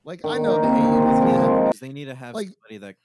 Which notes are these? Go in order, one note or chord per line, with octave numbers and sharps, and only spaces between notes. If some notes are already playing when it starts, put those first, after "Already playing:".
D#3
A#3 D#4
C3
D#3 C4 D#4
C3
F3 G#3
D#3